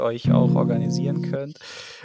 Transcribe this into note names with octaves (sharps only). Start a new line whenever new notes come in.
C#3 F3 A#3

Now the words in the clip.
euch auch organisieren könnt.